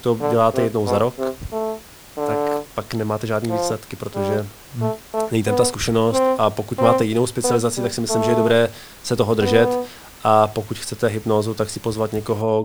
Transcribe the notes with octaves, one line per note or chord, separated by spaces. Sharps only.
D3
C3
B2
C3
A3
D3
F3
G3
A3
A3
B3
C4
C4
B3
G3
A3
B3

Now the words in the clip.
to děláte jednou za rok, tak pak nemáte žádný výsledky, protože hmm. není tam ta zkušenost a pokud máte jinou specializaci, tak si myslím, že je dobré se toho držet a pokud chcete hypnózu, tak si pozvat někoho,